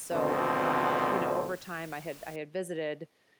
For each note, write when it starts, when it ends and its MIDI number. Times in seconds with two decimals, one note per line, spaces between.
0.12 1.48 32
0.12 1.48 38
0.12 1.48 47
0.12 1.48 50
0.12 1.48 53
0.12 1.48 60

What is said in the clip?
So, uh, you know, over time, I had I had visited